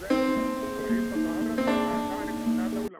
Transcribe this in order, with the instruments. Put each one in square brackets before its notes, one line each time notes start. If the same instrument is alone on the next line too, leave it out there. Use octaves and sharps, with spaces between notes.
[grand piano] C4 [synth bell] D#4
[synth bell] A#3
G#4
A#3
D#4
A#3
[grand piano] C4
[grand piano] D4 [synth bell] G#4
[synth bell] A#3
D#4
A#3
G#4